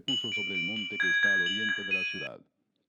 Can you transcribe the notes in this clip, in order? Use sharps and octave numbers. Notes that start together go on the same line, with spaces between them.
F#7
D7
D7
F#7
G#6
G#6
F#7
G#6
D#7